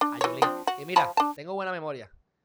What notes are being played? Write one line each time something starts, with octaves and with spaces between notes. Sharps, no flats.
D4
E3 C#5
F3 C4 D4
F#4
F3 A5 B5
D4 A5